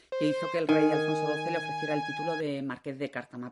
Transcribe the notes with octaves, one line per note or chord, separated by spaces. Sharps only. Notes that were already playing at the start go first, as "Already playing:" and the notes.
C5
D#3 G#5